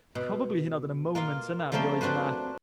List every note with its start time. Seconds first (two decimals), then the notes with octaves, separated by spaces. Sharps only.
0.15 B2
1.15 A#3 F4 A#4 F5
1.72 F3 G3 A3 A#3 C4 C5
2.01 C4 D4 F#4 B4 C5